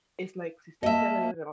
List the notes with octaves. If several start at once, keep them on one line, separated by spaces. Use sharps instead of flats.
A#3 D#5 E5 A5